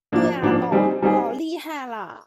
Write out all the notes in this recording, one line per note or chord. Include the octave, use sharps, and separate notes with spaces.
G#2 F3 A#3 D4 F#4
G#2 F3 A#3 D4 F#4
G3 C4 D#4 G#4
G3 C4 D#4 G#4